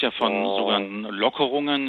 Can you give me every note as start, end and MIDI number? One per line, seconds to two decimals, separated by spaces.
0.21 0.84 43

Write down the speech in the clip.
ja von sogenannten Lockerungen.